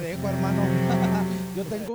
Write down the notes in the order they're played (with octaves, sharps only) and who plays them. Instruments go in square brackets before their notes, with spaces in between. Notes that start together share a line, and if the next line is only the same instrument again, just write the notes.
[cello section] F2 C3 F#3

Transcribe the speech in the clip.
dejo, hermano. yo tengo